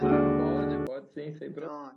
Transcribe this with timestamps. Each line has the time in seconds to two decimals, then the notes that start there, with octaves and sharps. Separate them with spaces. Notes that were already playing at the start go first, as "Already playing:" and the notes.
Already playing: D#2 D3 G#3 F#4
0.11 D4